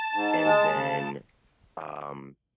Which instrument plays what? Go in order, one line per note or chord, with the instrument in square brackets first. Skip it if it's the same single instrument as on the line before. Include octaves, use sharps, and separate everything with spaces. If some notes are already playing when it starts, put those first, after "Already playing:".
Already playing: [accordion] A5
G#2
G#3
C#3